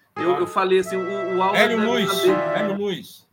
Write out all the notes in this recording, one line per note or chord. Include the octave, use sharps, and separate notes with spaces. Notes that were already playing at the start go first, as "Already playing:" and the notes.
G#4 A4 D#5
B2 E5
G4
D#3 E3 F4 D5